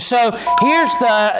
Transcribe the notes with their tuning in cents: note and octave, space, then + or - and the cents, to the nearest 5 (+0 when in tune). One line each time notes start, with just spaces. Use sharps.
F5 +0 B5 +0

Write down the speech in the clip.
so here's the